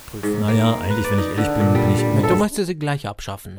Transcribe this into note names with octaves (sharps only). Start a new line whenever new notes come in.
G#2
A#3
B4
D5
D#4
D3
A#2
G3
G3
A4